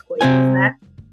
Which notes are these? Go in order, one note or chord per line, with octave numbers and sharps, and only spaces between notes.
C3 C4 C5 G#5